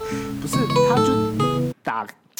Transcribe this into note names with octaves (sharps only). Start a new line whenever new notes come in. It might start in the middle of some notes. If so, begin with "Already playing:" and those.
Already playing: A4
B2 G#3 C#4
C#3 E3 G#3 B3 E4 C#5
C#5
B4
A2 F#3 A3 D#4 A4
C#3 E3 B3 E4 G#4 B4